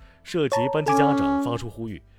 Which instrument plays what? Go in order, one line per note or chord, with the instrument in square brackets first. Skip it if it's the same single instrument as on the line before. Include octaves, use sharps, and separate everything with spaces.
[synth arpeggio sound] C#5 A5 A#5
[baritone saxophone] C#4 [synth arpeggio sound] A4 G#5 D6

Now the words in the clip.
涉及班级家长发出呼吁。